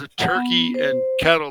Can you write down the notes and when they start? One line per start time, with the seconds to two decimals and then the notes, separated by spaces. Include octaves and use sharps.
0.19 F#5
0.35 B3
0.74 C5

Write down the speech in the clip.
a turkey and cattle